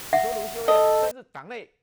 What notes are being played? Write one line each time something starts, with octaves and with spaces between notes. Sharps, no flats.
E5 F#5
A4 D#5